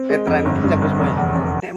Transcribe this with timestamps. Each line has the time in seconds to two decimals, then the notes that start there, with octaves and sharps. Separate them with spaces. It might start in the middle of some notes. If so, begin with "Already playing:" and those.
Already playing: C4
0.10 G#3
0.27 F2
0.45 G1
0.64 G2
0.81 G1
0.99 F1
1.17 E2
1.35 F1